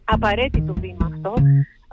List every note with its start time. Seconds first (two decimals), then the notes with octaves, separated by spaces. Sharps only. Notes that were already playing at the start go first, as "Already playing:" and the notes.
0.12 D1
0.54 D#3
0.77 F#2
1.00 D#3
1.37 C#3